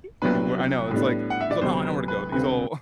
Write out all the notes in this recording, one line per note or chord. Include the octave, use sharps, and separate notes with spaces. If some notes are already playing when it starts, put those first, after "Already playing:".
C2 C3 F#3 B3 D4 B4
A2 G3 B3 D4
F#5
E5
D5
D2 C3 F#3 B3 C5
B4
B4
D2 C3 G3 C4 B4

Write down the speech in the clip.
And where, I know it's like he's all, no, I know where to go. He's all.